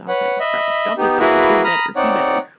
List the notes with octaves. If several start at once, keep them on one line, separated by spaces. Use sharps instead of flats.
B4 C#5 F#5
D#5 E5 B5
B3 D#4 G4
A#3 E4 F#4 G#4 B4
A#5 B5 D#6 F6
C4 D#4 C#5 D5 F#5